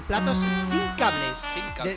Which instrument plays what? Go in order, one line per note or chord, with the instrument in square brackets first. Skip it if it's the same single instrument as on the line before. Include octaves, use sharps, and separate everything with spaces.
[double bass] F#3 [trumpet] D#4
[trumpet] G4
F#4
D#4
D4